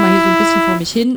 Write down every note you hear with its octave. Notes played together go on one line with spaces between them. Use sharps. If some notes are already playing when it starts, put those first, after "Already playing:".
Already playing: E4